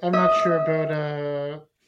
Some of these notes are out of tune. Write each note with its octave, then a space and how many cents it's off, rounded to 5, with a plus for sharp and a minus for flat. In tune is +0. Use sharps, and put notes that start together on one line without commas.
E5 -35 D#6 +0